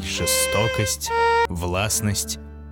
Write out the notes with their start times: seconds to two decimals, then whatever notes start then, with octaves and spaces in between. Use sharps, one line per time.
0.19 C5
1.09 A#4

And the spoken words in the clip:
жестокость, властность